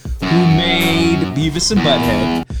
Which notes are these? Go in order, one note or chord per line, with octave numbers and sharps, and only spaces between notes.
F#2
E2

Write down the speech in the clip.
who made Beavis and Butthead,